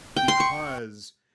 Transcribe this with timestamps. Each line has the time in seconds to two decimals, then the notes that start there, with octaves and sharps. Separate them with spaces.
0.17 G5
0.28 C6
0.40 C#6